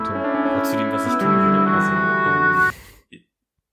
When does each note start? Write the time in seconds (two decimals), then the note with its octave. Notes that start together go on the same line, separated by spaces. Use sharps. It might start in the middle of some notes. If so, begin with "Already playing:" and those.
Already playing: A3 E4
0.15 C#4
0.24 D4
0.35 C#4
0.45 C#4
1.06 B3
1.21 G3
1.26 A3
1.45 D3
1.66 E3 F#4
2.26 D3